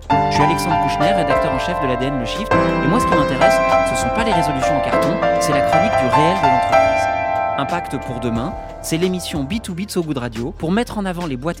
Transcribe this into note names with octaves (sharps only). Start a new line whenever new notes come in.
G2 D3 G3 F5 A5
A5
G5 B5
F5 A5
D5 F5
C5 E5
F2 E3 G3 C4 E4 C5
C5
E5 G5
E5 G5
F5 A5
D5 F5
F2 E3 A3 E4 C5 E5
D5 F5
D5 F5
E5 G5
E5 G5
A5 C6
F5 A5
E5 G5